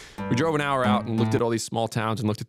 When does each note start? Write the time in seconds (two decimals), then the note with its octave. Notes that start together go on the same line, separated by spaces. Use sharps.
0.18 G2
0.84 G#2
1.18 A2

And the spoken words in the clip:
We drove an hour out and looked at all these small towns and looked at